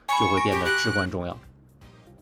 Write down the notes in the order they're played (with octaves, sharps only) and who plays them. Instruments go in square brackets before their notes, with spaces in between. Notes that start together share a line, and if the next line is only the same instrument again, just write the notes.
[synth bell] G#5 B5 [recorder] C#6
[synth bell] A#6 D7
[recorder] G4
F#6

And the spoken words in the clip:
就会变得至关重要。